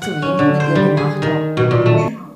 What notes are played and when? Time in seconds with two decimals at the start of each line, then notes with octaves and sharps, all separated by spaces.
0.02 F#5
0.22 C#4
0.39 D3
0.60 C5
0.75 G3
0.97 G#4
1.22 D#3
1.57 B2
1.71 A#2
1.86 A3